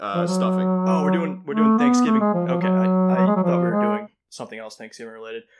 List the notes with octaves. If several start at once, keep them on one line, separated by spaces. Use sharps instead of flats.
F3
F#3
A3
B3
A3
G#3
F3
F3
F#3
F#3
G#3
F#3
F3
G#3